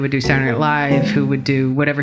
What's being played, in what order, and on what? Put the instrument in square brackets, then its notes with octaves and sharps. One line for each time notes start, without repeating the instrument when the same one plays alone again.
[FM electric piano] C#2 B2 A#3 F#4 A4 B6
A#3
D#2 C#3 F3 G4 B4 C#5
G#2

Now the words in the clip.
would do Saturday Night Live, who would do whatever